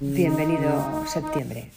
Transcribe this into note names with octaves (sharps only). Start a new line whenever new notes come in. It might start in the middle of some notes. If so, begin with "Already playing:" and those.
Already playing: C#3
D#4
C#3
D#4